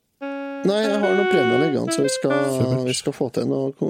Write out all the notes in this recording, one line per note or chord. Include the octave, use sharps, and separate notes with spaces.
C#4
C#4
F#4
E4
C5
D4